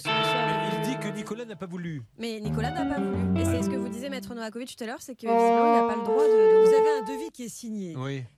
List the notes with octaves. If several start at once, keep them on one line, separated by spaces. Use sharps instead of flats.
D#3 E4 A4
D#2
F#5
C#4
G3
F#2
E4
G3
A#3
A4